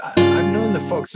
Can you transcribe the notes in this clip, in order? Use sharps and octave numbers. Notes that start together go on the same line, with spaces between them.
G2 C#3 F4 D5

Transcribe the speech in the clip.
I've known the folks